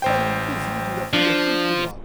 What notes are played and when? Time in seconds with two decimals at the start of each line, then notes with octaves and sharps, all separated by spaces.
0.02 A1 C5 G5
1.13 F3 D4